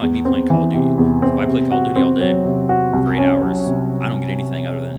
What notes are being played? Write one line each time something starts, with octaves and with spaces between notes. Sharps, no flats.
E2
C4
E3
C3
E2
C4
C3
F#4
C4
F#3
C3
F#4
C2
C#4
F#3
C3